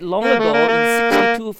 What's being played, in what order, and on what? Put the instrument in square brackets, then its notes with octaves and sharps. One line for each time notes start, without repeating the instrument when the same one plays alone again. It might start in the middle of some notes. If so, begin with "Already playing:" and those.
[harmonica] A#3
A3
A#3
A#3
D3 G3 A#3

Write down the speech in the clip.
long ago in 62